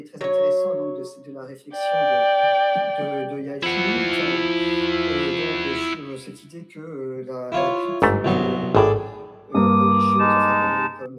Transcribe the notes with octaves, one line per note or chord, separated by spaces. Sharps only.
F#3 C#5
D5 G5
F3 E4 F#5
E4 F4 C#5
G1 G#2 A3
C2 F#3 B3
G#1 A2 G#4 A4 D5
G2 A#3 D6 D#6
G#3 D#4 A5